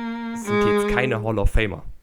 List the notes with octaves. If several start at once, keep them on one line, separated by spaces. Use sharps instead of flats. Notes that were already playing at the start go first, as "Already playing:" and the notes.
Already playing: A#3
G#3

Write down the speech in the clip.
sind jetzt keine Hall of Famer.